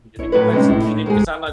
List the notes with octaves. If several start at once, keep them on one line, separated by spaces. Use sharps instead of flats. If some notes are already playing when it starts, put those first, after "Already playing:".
E4 C#5
A2 F#3 B4
G2 C3 G#3 C#4 D#4
A2 E4
A2
G#2 G#3 G4 G#4